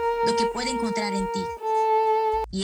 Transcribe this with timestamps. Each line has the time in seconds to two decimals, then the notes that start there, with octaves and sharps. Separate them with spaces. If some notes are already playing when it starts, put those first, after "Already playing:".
Already playing: A#4
0.57 A#4
1.60 A4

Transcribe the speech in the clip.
de lo que puede encontrar en ti. Y